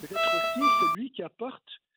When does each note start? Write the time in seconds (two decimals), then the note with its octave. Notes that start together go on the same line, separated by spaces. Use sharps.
0.15 E5
0.62 D6